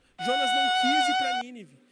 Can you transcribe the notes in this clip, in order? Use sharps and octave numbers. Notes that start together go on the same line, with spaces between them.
F#5